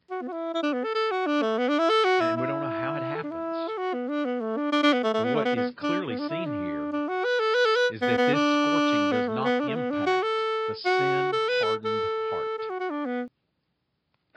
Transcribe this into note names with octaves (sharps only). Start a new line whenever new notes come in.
F#4
B3
F#4
E4
E4
D4
B3
A4
A4
F#4
D4
A3
B3
D4
E4
A4
F#4
E4
E4
A4
D4
E4
A4
F#4
B3
D4
B3
A3
D4
D4
D4
B3
A3
A3
B3
A3
B3
B3
D4
B3
D4
E4
D4
D4
F#4
B4
A4
B4
A4
B4
B3
B3
D4
B3
A3
B3
D4
A3
B3
D4
F#4
A4
F#4
A4
B4
A4
A4
A4
F#4
F#4
D4
B3